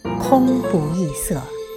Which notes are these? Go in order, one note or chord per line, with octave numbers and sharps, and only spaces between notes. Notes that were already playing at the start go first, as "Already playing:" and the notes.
C2 A#2 F3 A#4
B4
C5
C#5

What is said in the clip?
空不异色，